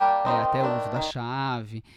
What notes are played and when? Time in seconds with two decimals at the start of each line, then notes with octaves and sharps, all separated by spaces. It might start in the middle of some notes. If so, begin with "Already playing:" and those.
Already playing: G3 A#3 D4 G4
0.25 D#3 F#3 C4 D#4
0.60 D#3 A3 D4
0.96 D#3